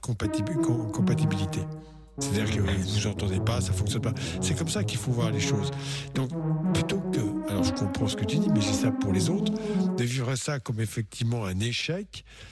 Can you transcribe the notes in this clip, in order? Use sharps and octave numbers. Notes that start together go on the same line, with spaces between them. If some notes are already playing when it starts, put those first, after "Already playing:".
D#4
E4
D#4
E3
F#3
D#3
D#3
C#3
G#2
F#2
E2
F#2
F#2
G#2
F#2
E2
F#2
A2
F#2
F#2
F#2
G#2
C#3
C3
F#2
E2
F#2
G#2
C#3
E3
C#3
C#3
E3
D#3
F#3
E3
F#3
D#4
D#4
C4
C#4
C4
G#3
A3
G#3
D#4
C#4
C4
C4
C4
F#3
E3
G#3
A3
A3
G#3
F#3
F#3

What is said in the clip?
compatibi- com- compatibilité. C'est-à-dire que vous entendez pas, ça fonctionne pas. C'est comme ça qu'il faut voir les choses. Donc, plutôt que, alors je comprends ce que tu dis, mais j'ai ça pour les autres, de vivre ça comme effectivement un échec.